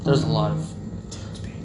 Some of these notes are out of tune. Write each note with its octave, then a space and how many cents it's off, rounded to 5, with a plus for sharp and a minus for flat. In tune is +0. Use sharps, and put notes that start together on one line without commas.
D#3 +5